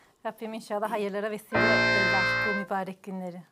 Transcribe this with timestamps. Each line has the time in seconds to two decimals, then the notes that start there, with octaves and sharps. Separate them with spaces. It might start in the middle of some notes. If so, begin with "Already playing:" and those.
1.55 A#1 C5